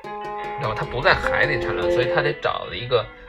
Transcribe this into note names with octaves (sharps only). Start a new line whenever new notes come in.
G#3
G#3
G#3
G#3
G#3
G#3
C4
F4
A3
F3
F3